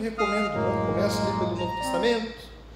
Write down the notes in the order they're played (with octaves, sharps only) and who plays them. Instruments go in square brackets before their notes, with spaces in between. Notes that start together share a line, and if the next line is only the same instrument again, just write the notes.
[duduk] G#3 [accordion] F5 D#6 F6
[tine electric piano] F#2 A2 F#3 [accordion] A#3
[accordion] A#5
[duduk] C4 [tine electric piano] D5